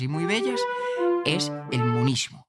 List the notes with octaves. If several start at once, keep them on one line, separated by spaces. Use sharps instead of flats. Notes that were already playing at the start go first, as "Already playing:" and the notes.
G4
B4
F4
D3
A4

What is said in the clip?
y muy bellas es el monismo.